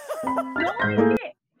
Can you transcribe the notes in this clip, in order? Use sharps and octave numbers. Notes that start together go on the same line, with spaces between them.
C4 B5
F6 A6 B6
G#2 G6 A#6
A3 A#3 E4 G#4